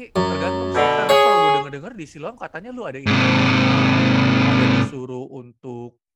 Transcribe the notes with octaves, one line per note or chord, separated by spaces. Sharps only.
F#2
B2 D3
G#4 C#5
G#2 C3